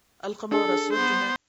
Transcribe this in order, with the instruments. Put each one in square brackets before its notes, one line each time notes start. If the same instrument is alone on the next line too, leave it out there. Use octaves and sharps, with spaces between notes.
[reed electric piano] D4 G#4 [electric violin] A4
[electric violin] B3 C5